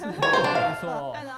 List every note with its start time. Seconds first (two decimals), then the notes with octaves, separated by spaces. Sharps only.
0.22 C#5
0.33 C5
0.44 D4
0.55 F5